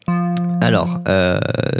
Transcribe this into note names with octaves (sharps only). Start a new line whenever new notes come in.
F3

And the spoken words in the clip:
Alors, euh,